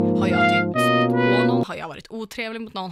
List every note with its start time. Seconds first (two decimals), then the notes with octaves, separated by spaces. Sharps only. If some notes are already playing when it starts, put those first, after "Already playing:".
Already playing: G#2 F3 A#3
0.32 F5
0.73 B2 A#3 C#4 F4 D#5
1.14 B4